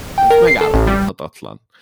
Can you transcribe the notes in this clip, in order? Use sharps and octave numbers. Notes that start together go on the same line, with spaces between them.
G5
A#4
C7
A4
A1
G3